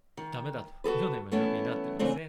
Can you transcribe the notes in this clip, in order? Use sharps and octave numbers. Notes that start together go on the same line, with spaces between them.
D#3
F#4 G#4 A4 B4
E3 A3 B3 C#4 E4
C#3 E3 A3 C4 D4